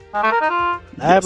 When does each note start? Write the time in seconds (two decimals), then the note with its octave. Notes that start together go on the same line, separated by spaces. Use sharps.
0.14 G#3
0.23 A3
0.32 A#4
0.41 D#4
0.50 F4